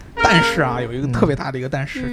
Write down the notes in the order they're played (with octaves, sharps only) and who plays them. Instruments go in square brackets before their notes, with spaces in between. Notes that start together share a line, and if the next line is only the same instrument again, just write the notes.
[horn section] C#3 A#3 A#4